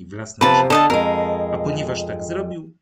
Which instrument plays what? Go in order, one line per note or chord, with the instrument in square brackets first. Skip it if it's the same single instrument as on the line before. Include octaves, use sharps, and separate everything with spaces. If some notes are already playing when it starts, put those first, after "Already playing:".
[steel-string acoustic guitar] C3 F3 [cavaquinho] B4 A5
[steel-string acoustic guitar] D3 [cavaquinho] A4 D#5 A5
[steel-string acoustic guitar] F2 G#3 [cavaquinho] A#4